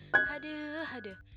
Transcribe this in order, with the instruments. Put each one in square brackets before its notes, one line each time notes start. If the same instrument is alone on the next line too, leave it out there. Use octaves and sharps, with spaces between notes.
[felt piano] F#6 G#6